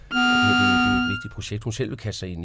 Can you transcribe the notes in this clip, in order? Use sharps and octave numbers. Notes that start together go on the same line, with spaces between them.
B3 F6